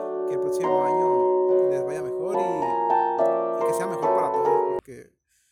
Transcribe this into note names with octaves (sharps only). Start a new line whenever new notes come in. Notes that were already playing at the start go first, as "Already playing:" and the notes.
Already playing: F#3 A3 D4
F#3 B3 D#4 A#5 C6
F#3 B3 D#4
F3 A#3 C#4 F4 A5 B5
G#5 A#5
G5 A5
F3 A#3 C#4 F4 D5 E5
A#4 C5
F#3 A3 C#4 A4 B4
A4
G#4 A#4